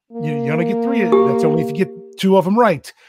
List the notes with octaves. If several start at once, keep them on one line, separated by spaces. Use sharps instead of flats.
A#3
G4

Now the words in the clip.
You you only get three. That's only if you get two of them right.